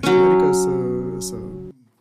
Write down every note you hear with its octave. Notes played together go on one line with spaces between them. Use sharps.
F#3 C#4